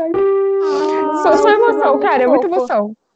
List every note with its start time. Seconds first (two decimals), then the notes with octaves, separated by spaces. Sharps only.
0.14 G4
1.27 G4
1.35 G#4